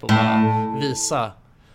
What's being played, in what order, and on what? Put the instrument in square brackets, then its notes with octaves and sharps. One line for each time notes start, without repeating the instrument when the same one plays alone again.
[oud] A2